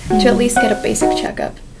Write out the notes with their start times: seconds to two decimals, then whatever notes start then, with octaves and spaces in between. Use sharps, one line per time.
0.10 F#4
0.56 C4 F#5
1.01 D#4 F#4